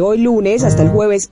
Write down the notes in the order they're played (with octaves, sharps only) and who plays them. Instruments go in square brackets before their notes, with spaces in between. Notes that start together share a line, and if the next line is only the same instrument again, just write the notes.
[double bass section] A#1 G#2 D#3